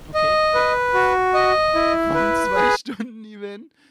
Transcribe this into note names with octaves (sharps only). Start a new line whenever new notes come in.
D#5
B4
F#4
D#5
E4
B4
G#4